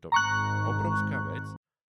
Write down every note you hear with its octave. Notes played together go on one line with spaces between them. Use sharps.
G#1 G#2 A#5 C#6 F#6